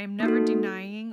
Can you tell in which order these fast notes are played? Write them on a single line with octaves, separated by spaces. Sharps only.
A#3 D#4 F#4 A4